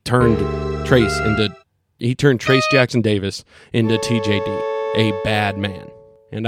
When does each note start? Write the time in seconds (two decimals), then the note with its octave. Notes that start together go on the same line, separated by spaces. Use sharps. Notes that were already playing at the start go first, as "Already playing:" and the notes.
0.20 D2 G4 G#4 A#4 E5 C6 E6
1.00 F5
2.47 D#5
3.83 A4 C#5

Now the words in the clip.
turned Trace into he turned Trace Jackson Davis into TJD, a bad man. And